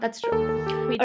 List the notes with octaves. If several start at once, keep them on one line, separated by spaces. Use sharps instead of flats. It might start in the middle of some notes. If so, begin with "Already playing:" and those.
A#4
D#2 A4
A4
D#2
G4